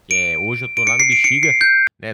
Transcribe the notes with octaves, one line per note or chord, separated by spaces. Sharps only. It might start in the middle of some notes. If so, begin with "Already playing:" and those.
D7
D7
C#7
C7
D7
C#7
C7
G6